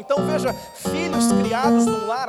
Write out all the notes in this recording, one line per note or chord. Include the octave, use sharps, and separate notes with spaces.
B1
A#5
F#2
A#3
G2
A3
A#3
A4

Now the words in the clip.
Então veja, filhos criados num lar